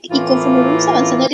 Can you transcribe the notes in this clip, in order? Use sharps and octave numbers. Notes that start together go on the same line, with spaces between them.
A2 E3 A#3 F4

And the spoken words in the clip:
y conforme vamos avanzando la